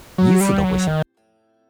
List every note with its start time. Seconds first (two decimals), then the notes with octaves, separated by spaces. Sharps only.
0.18 F#3
0.41 G3
0.64 F#3
0.87 D#3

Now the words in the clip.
一次都不行。